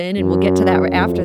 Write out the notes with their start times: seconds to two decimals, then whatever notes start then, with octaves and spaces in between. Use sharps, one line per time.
0.18 F#2
0.91 F2